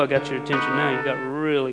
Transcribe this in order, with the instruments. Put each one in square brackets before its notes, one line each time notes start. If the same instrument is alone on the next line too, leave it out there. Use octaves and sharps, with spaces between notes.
[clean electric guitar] D3 [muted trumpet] A#3
[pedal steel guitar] B3 D#4 B4 [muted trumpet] C#6
[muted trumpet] A4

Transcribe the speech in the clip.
I got your attention now. You got really